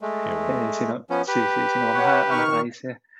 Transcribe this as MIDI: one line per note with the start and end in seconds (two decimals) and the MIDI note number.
0.01 0.91 56
0.01 0.91 57
1.10 1.22 53
1.10 1.22 59
1.10 1.22 61
1.28 2.44 67
1.28 2.44 71
1.94 2.20 73
1.94 2.20 78
2.31 2.61 51
2.31 2.61 85
2.31 2.61 89